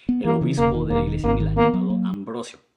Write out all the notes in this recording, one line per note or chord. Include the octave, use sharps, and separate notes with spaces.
B3
E3 A#3
C#3
E1 A#3
D#3
E1 A#3
D#3
G#1 A#3
D#3
A#3 B3
F#3
A#3